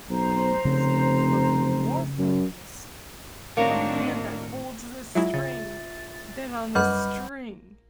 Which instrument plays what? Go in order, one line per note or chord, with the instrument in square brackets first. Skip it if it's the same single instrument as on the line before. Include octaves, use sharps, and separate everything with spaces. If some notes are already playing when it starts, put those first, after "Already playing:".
[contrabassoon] B1 [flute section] C5 A#5
[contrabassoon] F1 [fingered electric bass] C#3
[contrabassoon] F#2
[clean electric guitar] A2 F#4 C#5 [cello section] D#3 C4 D4 [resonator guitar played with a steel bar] A#3
[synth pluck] F#3 G#3 E4 [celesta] F4 E5
[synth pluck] C#3 [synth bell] A6
[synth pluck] F#2 [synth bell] G3 F#5 B5 [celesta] B4 D#5 F6